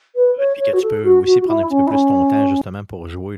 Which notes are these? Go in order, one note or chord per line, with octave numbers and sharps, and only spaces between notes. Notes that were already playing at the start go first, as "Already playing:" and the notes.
B4
C#5
C#5
F#4
A4
F#4
F#4
F#4
E4
C#4
E4
C#4